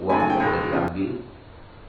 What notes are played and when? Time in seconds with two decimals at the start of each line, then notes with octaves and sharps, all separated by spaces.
0.09 D#2 C#3 F#3 A3 G#5
0.20 G#5
0.30 G5
0.40 C#2 B2 G#3
0.72 C#3 F3